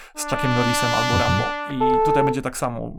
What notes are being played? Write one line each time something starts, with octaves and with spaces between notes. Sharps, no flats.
D4
A4